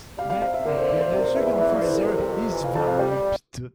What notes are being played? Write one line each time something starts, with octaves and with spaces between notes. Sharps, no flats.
G3 F5
F5
C3 F5
E5
D3 A#4
C5
D2 D5
C5
C3 D5
A#4
C5
E2 E5
E5
E3 D5
D5
E2 C5
A#4
C3 A4
A#4
F2
E3
F5
F2 A5
F5
G3 G5